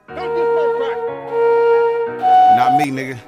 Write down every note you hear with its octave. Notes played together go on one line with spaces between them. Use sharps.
A#4
A#4
F#5